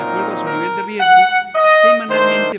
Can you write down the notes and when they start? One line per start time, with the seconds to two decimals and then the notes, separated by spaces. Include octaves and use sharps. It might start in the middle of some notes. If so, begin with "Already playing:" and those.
Already playing: A#2 F#3 C4 D#4 A#4
0.46 A#4
1.00 F#5
1.55 D#5
2.10 D#3 A3 D4 C5